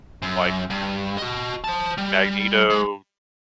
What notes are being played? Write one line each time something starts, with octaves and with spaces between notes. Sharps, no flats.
F#2
G2
F#4 D#5
C5 A5
G3
G#3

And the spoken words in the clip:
like Magneto,